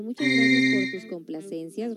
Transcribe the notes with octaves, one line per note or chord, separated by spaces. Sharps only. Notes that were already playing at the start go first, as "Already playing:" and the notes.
C3 A#6 C7 D7